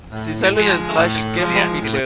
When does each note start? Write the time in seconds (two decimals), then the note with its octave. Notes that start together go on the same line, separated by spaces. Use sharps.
0.12 A2
0.54 F3 G#3
0.96 A2
1.38 F3 G#3
1.81 A2